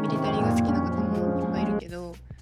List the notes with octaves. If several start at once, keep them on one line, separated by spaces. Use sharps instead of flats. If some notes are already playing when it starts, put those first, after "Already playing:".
Already playing: D#3 C#4
C3
F2
A#2
A#2
C#4
F3
G#3
F3
C#4
G#3
G#3